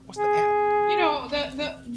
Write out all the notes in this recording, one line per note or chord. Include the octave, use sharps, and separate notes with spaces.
G#4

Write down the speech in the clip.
What's the app? You know, the, the,